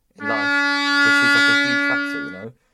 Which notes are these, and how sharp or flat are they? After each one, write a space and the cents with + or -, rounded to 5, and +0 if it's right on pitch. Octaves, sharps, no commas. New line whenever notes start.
C#4 +45